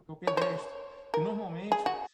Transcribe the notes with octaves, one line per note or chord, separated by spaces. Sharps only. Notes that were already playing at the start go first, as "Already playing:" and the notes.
C#5
C5
C#5
A#4
G#4
F#4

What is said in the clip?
que é o pedestre, que normalmente